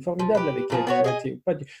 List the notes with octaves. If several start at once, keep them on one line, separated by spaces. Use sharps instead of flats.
F3
G4 B4
A#2 F3 G#4
B3 F#4 C#5
G#4 D#5 G#5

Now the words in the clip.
formidable avec elle. Tu vois, que pas du-